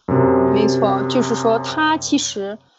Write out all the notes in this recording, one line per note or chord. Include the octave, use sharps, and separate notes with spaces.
F#2 C3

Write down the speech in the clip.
没错，就是说他其实。